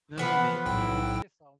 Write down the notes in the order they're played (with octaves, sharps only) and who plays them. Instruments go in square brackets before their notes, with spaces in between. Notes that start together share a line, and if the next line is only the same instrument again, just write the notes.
[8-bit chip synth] E3 [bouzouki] F3 B3 B4 [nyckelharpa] F#5
[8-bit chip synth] B1 A2 G5 [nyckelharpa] E4